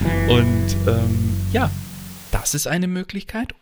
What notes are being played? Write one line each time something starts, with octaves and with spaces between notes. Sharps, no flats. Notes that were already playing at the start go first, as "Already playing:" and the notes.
F#1 E3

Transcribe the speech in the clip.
und ähm, ja, das ist eine Möglichkeit.